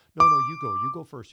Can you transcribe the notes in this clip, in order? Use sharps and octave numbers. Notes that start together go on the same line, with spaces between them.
D6